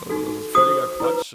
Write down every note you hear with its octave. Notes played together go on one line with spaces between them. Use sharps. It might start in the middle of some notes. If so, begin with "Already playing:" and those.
Already playing: C6
D#4 F#4 A4
F#4 C5 D#6
E4 B4